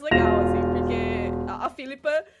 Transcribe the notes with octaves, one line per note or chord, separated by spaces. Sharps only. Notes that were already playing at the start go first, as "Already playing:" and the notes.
E1 F4 A#6 E7 F7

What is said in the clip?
legal, assim, porque a, a Philippa,